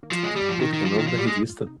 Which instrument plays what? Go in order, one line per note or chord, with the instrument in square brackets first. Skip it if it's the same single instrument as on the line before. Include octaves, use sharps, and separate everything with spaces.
[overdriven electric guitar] F3
G#3
G3
F3
D#3
D#3
F3
D#3
F3
G3
G#3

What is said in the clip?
Puta, qual é o nome da revista?